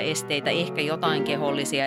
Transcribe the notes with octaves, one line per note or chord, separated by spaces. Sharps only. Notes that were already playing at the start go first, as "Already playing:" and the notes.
Already playing: B2 G3 B3
C#3 F#3 A3
A#2 G3 A#3 G4
F4
D#4